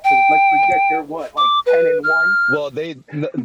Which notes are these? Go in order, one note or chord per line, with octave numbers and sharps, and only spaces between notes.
G5
D6
B4
F6